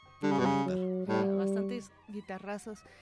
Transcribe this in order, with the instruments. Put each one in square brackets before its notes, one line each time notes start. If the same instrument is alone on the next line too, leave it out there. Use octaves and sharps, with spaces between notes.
[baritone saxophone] D3 [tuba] G3
[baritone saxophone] C#3
B2
C#3
[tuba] F#3
[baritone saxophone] A2 [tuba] G3